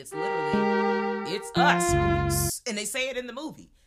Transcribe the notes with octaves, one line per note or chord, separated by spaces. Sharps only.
G4 A#4
G#3
F3 F4
F#1 C#2